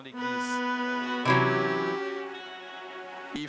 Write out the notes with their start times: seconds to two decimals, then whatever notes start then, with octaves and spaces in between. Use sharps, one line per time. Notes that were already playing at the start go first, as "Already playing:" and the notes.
0.14 B3 B4
1.25 C3 E3 F#3 C#4 G4